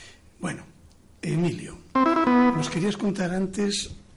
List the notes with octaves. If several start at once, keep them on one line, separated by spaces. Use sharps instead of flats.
C4
E4
E4
B3